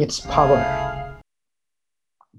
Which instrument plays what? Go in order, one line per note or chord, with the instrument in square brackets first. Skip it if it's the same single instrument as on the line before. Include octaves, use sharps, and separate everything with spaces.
[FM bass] E1 [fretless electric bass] C2 C#3 [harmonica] A3 E4 G#4 [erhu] F5